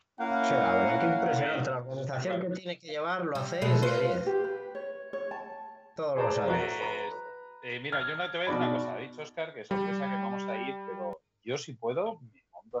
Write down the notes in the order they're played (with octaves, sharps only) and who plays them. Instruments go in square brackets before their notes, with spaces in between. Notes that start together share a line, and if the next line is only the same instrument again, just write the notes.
[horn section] A#3 C#4 E4 A#4 F5 F#5
[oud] G3
B2 G#3 A3
F4 B4 C5
[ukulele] G4
B4
C#5
C#5
A5
[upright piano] G#4 B4 C5 D5 A5 A#5
F#4 E5 A#5
B4 A#5
F6 G#6
B2 D#4 F#4 D5 B5
[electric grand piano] G3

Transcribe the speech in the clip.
Sí, la verdad que impresionante. La organización que tiene que llevar lo hacéis de 10. Todos los años. Pues eh, mira, yo no te voy a decir una cosa. Ha dicho Oscar que sorpresa que vamos a ir, pero yo si puedo me monto